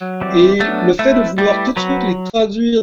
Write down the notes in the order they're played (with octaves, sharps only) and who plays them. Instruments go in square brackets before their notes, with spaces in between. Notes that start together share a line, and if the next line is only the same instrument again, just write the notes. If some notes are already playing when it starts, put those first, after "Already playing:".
Already playing: [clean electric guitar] F#3
[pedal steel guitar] E3 G3 C4 G4 D5
[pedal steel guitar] F#3 B3 D4 [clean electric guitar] A3
[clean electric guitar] A3 [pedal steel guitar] C4 E4 B4 E5
[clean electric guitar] G3 [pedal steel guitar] A3 E4 G4 B4 D5
[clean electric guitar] F#3 [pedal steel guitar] C4 F#4 B4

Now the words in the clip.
et le fait de vouloir tout de suite les traduire